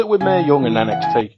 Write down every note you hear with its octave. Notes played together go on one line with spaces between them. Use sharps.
C#3 G#5
E3
F#5
G#5